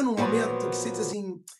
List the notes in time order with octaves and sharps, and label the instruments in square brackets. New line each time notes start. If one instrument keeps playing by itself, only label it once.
[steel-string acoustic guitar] A#2 F3 F#3 A#3 B3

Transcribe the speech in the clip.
num momento que você diz assim: